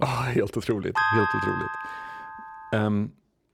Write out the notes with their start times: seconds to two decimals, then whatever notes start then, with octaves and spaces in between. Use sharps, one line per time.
0.95 A5 C6 D#6 G6 G#6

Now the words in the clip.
Ah, helt otroligt, helt otroligt. Um,